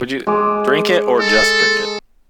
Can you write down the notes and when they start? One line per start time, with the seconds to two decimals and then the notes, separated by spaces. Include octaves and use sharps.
0.27 G#3 D6
1.20 A4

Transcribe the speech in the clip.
Would you drink it or just drink it?